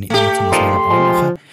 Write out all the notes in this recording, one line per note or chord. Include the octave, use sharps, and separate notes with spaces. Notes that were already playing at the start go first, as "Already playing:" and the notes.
A3 G4
A#2 F3 D#4 C6
F3 G#3